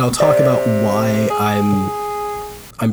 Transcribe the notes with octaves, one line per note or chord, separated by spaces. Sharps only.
C3 D5
G#4